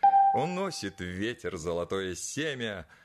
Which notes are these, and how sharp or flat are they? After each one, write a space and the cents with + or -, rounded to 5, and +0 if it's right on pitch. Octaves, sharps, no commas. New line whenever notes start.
G5 +10